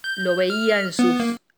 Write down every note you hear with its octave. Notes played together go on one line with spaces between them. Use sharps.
G6
F6
B3
A#3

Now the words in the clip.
veía en sus